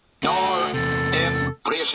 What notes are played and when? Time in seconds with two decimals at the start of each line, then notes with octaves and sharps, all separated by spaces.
0.23 A3 F#4
0.74 E2 C3 A4